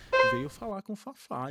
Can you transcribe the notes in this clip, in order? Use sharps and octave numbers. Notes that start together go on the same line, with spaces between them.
C5